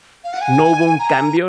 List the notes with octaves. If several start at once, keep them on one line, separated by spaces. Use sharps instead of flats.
F5
F#5
G#5
A#5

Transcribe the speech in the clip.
¿No hubo un cambio?